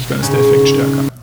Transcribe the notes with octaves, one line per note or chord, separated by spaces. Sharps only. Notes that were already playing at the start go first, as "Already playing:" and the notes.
G#2 C#3 C#4